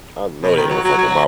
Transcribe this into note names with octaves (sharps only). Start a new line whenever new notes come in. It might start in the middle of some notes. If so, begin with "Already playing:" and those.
B2
D#3
F#3
F#3
F#3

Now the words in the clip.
I know they don't fuck with my